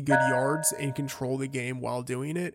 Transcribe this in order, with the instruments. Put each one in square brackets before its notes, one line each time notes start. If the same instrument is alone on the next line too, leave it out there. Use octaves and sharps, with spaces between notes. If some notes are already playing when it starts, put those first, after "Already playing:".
[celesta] D5 D#5 F5 A#5 F#6 G#6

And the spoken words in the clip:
good yards and control the game while doing it.